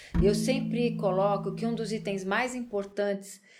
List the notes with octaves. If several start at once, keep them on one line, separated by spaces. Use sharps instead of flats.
E3 A3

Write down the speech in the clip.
eu sempre coloco que um dos itens mais importantes